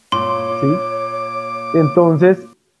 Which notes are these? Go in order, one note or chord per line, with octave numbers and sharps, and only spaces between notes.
A#2 C#5 C6 D6